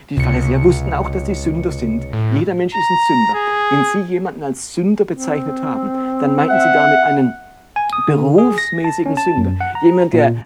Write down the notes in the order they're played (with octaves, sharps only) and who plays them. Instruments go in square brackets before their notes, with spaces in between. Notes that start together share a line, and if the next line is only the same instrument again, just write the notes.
[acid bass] C#2 [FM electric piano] C3 C#7
[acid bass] A2
[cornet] A#5
G#4
[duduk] C4
[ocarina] E5 [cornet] F#5
[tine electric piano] G#5
D#6
D3
G#4
A#6
A5
C#4
A5
F#2
F#5
A#5
A#2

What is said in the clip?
Die Pharisäer wussten auch, dass sie Sünder sind. Jeder Mensch ist ein Sünder. Wenn sie jemanden als Sünder bezeichnet haben, dann meinten sie damit einen berufsmäßigen Sünder, jemand, der